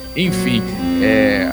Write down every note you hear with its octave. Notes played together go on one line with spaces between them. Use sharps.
A#2 F#3
F2 C4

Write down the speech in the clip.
enfim, é